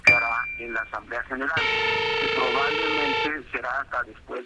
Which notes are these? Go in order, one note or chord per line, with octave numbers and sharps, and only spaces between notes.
D7
A4 A#4